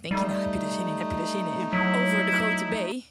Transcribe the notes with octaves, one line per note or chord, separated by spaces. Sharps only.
G3 A3 D#4
F#3 E4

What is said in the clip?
Denk je, nou, heb je er zin in? Heb je er zin in? Ja. Over de grote B,